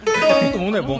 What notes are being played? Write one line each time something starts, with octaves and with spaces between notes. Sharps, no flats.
A4
B4
D#4
C#4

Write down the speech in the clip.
todo mundo é Vamos bom.